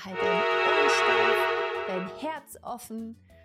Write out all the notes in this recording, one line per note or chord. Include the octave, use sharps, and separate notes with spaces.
F#4 G#4 A#4 E5